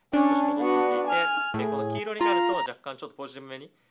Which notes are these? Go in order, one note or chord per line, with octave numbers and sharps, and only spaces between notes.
C#4 D4
B3 F#4
G#5 F6
A2 G#4
F4 A#5